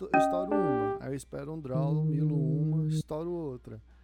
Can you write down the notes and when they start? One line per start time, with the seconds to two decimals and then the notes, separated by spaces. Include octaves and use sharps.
0.14 C#4 D#5
0.52 D4 G4
1.74 D#3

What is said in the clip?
estouro uma, aí eu espero um draw, milo uma, estouro outra.